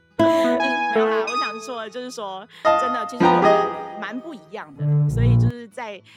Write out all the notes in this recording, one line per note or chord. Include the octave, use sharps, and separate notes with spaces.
E4
B3
G#5
A3
D#6
D#5 F5 A5
F3 B3 G5 A#5
G4 G#4 D#5
D3
A#1